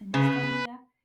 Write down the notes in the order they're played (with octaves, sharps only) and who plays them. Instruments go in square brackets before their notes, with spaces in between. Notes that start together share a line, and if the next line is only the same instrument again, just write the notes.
[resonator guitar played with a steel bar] C#3 [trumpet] B4